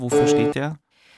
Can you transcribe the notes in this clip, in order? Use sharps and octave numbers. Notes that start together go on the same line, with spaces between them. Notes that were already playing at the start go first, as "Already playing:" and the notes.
D3